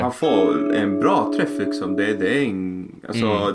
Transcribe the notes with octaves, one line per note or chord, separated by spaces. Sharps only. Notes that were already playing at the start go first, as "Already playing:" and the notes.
D4 E4 G#4 C#5 E5